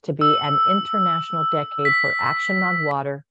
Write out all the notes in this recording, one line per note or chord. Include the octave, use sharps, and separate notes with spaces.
E6
B6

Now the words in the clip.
to be an international decade for action on water